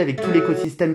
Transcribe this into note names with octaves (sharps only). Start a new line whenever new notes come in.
A3
F#3